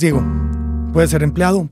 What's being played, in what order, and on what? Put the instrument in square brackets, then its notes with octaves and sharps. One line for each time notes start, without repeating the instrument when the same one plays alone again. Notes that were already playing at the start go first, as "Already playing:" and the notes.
[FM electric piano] D2 [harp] F#3 A#3 G4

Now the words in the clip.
digo, puede ser empleado,